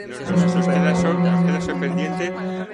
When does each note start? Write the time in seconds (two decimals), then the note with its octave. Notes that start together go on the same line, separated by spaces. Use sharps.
0.24 F3 F#3
1.96 F#3